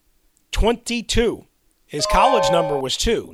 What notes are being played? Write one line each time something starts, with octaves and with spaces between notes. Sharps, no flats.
D#5
C6
A5
C#5
G5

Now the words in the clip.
22. His college number was 2.